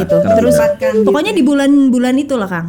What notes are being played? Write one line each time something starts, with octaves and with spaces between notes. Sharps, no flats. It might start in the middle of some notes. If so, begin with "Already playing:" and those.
D5
E5
D5
C5
A4
G4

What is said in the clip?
gitu. Karena Terus Bunda. Menyempatkan pokoknya gitu. di bulan-bulan itu lah Kang.